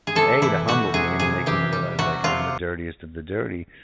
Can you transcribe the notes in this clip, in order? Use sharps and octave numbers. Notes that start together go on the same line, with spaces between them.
G#4
C3 A4
E3 E4
G3 F#4
C3 G#4
C3 G#4
E3 G4
G3
C3 F#4
C3 F4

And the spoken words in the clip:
a to humble me and make me realize like I'm the dirtiest of the dirty,